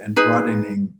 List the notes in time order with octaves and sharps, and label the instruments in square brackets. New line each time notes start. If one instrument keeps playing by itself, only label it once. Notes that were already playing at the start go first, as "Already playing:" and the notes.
[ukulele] D#4 G#4 B4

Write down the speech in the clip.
and broadening